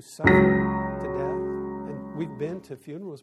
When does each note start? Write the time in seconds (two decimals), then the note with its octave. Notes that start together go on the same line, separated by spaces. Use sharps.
0.24 C#2 F#3 A#6